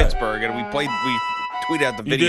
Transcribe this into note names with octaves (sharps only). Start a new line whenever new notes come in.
G4 F#5
G#3
B5 E6
F#5 B5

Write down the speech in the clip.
Pittsburgh, and we played, we tweeted out the You video.